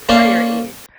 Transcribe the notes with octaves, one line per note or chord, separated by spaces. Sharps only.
A#3 C#4 C5 D5 F5